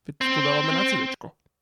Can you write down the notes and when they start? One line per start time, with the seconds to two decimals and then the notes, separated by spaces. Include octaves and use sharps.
0.21 C4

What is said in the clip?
Veď to dávame na CDčko.